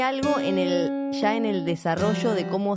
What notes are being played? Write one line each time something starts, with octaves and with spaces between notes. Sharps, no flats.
C#4
F3 G3 F#4 G4